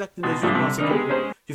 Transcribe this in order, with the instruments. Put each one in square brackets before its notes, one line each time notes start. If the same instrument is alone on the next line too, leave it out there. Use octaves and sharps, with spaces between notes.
[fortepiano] C#2 B2 [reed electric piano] C6
[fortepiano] G#2 A3 F4 [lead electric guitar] D3 [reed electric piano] G3
[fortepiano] C3
[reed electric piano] D#3 D4 F6 [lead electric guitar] D#4 B4
[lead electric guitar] G#3 [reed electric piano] B3 G4 G#4
[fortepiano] C#4 C5